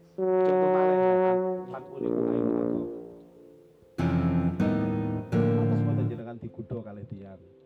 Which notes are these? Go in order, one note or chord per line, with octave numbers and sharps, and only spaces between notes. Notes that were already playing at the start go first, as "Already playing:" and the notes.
F#3
A#1
F2 C3 E3 F3 C4 C#4
D#2 A2 G3 B3 D#4 D#5
A2 D3 F3 A#3